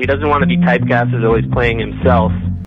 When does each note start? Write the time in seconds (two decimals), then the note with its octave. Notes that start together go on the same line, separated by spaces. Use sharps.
0.04 F#1
0.41 F3
0.79 B2
1.30 C2
1.53 G#1
2.03 F2
2.25 F#1